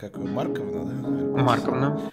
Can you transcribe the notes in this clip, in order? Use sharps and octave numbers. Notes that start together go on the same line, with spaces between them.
E1 E2 C#3 G#3
E1 E2 C#3 G#3
E1 E2 C#3 G#3
E1 E2 C#3 G#3
G#1 F#2 E3 A3 D4
G#1 F#2 E3 A3 D4